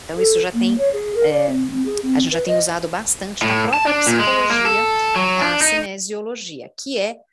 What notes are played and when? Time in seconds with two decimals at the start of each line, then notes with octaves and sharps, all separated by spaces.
0.17 A4
0.54 A#3
0.78 C#5
0.93 G#4
1.15 A#4
1.30 D5
1.49 C4
1.70 C4
1.86 G#4
2.03 C4
2.31 B4
2.48 D#5
3.42 A2
3.74 A5
3.87 D4
4.07 A#2
4.20 G#3
4.50 A#3
4.65 A4
5.16 F#3
5.41 D4
5.61 D#4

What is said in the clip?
Então, isso já tem, é, a gente já tem usado bastante na própria psicologia a cinesiologia, que é